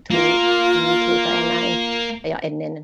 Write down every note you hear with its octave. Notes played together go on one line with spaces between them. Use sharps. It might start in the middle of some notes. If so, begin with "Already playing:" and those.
A#3 F4